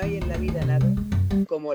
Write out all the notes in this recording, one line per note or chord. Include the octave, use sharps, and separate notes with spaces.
E2
D2
D2
D#2
C3
G3
G#3
F#2
G3